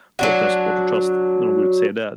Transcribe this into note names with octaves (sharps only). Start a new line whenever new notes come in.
F#3 D4 F#4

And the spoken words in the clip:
Tottenham Supporter Trust när de går ut och säger det.